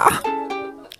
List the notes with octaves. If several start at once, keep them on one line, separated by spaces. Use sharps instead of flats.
C#4 E4 G#4 A4 A5
G4 G5